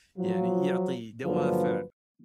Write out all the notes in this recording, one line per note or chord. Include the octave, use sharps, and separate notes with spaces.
F3 F#3 F4
G2 D3 F3 F#3 A#3 B4